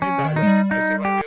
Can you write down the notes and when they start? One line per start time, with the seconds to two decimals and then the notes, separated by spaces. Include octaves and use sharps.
0.02 C#4
0.19 C#3
0.24 D#3
0.36 D#4
0.43 G#3
0.47 G3
0.71 D#4
1.05 G4